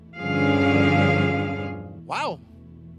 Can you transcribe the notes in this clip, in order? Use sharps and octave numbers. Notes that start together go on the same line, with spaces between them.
G2 D3 F3 C#4 G#4 F5